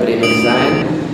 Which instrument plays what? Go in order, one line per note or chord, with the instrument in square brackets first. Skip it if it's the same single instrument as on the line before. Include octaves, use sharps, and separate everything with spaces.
[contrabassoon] D2 [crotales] D#6 D7 F#7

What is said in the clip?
Prêmio Design,